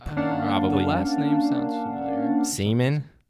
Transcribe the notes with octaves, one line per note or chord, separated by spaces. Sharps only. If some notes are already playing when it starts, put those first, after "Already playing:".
A#3 C#4 D4 F5 F#5 A5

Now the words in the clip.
Uh, probably the know- last name sounds familiar. Seaman?